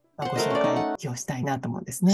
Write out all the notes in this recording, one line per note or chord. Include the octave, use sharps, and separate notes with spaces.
C5 F#5
A3 A#4 D#5
C#4 D5
D#4
F#5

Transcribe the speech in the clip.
まあ、ご紹介をしたいなと思うんですね。